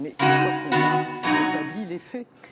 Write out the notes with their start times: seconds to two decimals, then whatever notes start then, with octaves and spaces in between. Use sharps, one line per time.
0.19 C#3 G#3 D#4 F#4
0.72 D#3 B3 F#4
1.23 B2 F#3 D#4 F#4